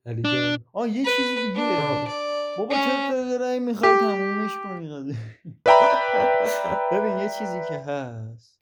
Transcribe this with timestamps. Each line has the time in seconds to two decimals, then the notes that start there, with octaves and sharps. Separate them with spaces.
0.25 D4
1.04 B4
1.55 D4
2.08 D5
2.70 C#4
3.83 G4
5.66 B4 D5 E5 G5 A#5 B5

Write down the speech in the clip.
علی جان. آه یه چیزی دیگه. آه. بابا تو داره می‌خوای تمومش کنی قضیه. ببین یه چیزی که هست.